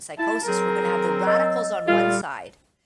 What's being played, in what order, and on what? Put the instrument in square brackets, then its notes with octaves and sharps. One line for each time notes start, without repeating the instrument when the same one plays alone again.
[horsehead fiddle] E4 [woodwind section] A5
[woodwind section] F#3 C4 [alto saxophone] G#4 [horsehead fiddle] A#4
[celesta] D#5 E6 A6
[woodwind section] A#2 A4 F6 [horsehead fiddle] G3 [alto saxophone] F4